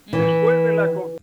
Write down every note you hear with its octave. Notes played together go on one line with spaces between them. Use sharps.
E3